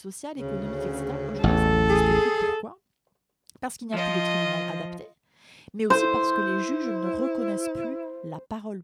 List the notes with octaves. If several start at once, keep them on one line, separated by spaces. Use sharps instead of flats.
D2 C#3
A1 E2 A4
G#4
F3 F4 D#5
E4 C5